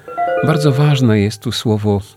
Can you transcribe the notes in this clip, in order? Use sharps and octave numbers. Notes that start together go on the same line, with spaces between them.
B4
F5
C5
A4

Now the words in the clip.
Bardzo ważne jest tu słowo